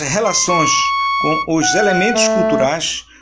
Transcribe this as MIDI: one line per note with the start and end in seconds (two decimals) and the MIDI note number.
0.24 0.45 84
0.49 1.42 85
1.62 2.13 78
2.14 2.64 57